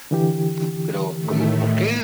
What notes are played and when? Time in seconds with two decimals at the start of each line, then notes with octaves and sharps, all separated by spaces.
0.11 D3 E3 G4
1.18 A2 D#3 A3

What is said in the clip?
Pero, como, ¿por qué?